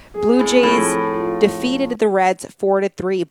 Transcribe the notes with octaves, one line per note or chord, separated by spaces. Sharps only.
G#4
A2 C4
A2 F3
A4
F4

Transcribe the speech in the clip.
Blue Jays defeated the Reds 4 to 3.